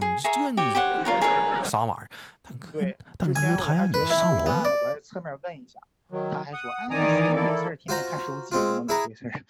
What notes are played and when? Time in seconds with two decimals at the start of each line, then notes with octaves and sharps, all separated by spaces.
0.01 G#4
0.24 G#4 E5 A#5 C#6
0.57 F#4 G4 C#5 G5
0.75 G4 C5 C#5 F#5
1.05 F4 A#4 C#5
1.21 G#4 A#4 B4 C#5
3.36 G#5
3.94 B4
4.10 E4
4.46 B3
4.65 D5
6.12 D#3 F#3
6.53 F#5 D#6
6.91 D#3 E3 D5 G#5 A#5 D#6
7.35 A#3 E4 A4
7.88 F4 F#4 C5 A#5
8.52 G#3 C4 F4
8.89 E4 G#4 B4 A#5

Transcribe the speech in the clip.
你这你啥玩意儿？大哥，大哥，他让你上楼，我还是侧面问一下，他还说，哎，谁没事天天看手机，怎么怎么回事？